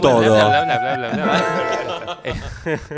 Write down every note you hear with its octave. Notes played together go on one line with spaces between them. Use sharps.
F#5
E4 F4 A4 A#4 C5 E5